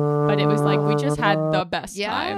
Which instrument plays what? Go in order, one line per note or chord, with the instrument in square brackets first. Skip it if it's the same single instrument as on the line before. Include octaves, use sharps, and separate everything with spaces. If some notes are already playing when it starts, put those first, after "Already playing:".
Already playing: [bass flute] D3
D3
D#3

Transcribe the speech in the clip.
But it was like Oh. we just had the best time.